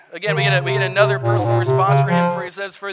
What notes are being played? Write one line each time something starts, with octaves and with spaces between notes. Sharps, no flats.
D#3
C#3
C3
C3
A#2
G#2
A#2
C3
C#3
F3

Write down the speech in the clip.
Again, we get, a, we get another personal response for him, for he says, For